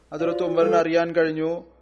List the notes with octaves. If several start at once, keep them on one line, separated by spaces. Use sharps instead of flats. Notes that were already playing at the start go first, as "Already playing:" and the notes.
F4 F#4 C5 D5 F5
G3 G4 A4 F5 G5